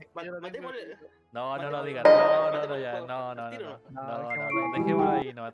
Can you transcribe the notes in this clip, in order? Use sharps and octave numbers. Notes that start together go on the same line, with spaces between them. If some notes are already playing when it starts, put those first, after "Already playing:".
D#5
C7
E4 C#6 D7
G#5
E3 G3
E4 G#4 F#5 G5